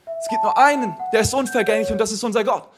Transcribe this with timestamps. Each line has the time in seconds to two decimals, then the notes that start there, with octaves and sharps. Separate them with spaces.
0.07 E5
0.29 A5
1.00 F#5
1.47 G6
1.67 C#5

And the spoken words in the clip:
Es gibt nur einen, der ist unvergänglich und das ist unser Gott.